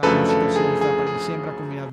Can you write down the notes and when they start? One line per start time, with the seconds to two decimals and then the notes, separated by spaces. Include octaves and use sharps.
0.03 F#2 C#3 F3 A3 D4 A4 B4
0.29 A4
0.56 G#4
0.81 G#4
1.07 G#4